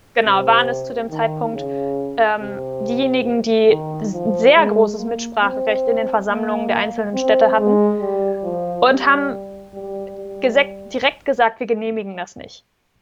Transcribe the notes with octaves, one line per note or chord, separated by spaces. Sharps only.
C3
D#3
C#3
C3
D#3
F3
G#3
A#3
C4
A#3
C4
G#3
G3
F3
G3
G3
G3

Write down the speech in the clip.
Genau, waren es zu dem Zeitpunkt ähm, diejenigen, die sehr großes Mitspracherecht in den Versammlungen der einzelnen Städte hatten und haben direkt gesagt, wir genehmigen das nicht.